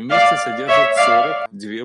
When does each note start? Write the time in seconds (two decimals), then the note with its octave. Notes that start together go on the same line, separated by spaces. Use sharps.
0.10 D5 F5
0.68 C#5 E5
0.96 D5 F5